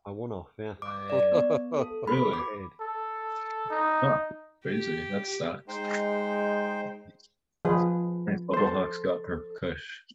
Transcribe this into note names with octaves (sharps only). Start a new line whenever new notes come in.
D6
D5
B3
A4
B5
D6
A4
D#4
G4
G#3 D#4 C5 G5
F3 G#4 B4
A4 C5